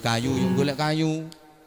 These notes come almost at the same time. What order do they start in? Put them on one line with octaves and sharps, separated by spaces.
D#3 G#2 B2 G3 F#3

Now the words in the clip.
kayu yang golek kayu